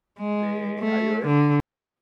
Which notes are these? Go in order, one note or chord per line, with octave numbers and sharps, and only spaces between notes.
G#3
A3
D3